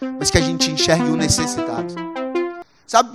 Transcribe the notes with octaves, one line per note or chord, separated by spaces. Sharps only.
C4
G4
C4
C4
F4
B3
G3
B3
E4
F3
E4
C4
F4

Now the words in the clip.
mas que a gente enxergue o necessitado. Sabe